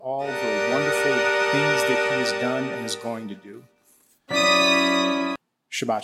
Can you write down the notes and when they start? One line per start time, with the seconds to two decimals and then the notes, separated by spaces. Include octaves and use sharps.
0.24 G4 A#4 D5 F#5 A5 D#6
4.31 F#3 C#4 E4 D5 D#6 B6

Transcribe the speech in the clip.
all the wonderful things that He has done and is going to do. Shabbat